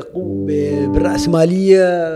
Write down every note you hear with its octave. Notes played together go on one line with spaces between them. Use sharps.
G2
D4